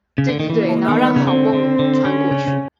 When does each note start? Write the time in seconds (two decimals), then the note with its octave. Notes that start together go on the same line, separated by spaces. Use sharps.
0.18 C#3
0.29 D3
0.40 D#3
0.50 E3 A#3
0.88 D#3 B3
1.16 C#3
1.27 D3 C4
1.53 D3
1.79 D3
2.04 D3 C#4
2.31 C#3
2.48 C#3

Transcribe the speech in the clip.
对对对，然后让好梦穿过去。